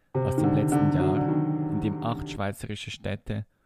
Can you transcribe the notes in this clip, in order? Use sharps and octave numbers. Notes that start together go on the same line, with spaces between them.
C3
D#3
D3
D3
F#3
D3
D#3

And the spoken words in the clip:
aus dem letzten Jahr, in dem acht schweizerische Städte